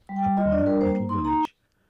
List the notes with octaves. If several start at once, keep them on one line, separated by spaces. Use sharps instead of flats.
G3
G5
G3
F4 D#5
D4 D5
G3 A#4
A#3 C5
A#3
D#4 C6
D#4 A#5